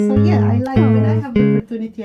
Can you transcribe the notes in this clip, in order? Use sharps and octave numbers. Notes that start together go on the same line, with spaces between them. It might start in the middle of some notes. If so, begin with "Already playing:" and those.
Already playing: G#3
G#2
A2 A3
C#3 G#3